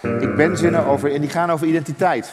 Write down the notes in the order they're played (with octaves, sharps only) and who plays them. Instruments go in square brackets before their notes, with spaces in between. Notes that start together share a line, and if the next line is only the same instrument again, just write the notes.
[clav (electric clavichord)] G2 A#2
G#2
G#2
G2 A#2